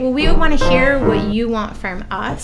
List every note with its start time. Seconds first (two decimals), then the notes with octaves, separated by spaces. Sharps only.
0.20 F2 D#3 G3
0.61 G#2 F3 C5
1.02 G#2 D#3 G3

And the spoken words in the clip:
Well, we want to hear what you want from us.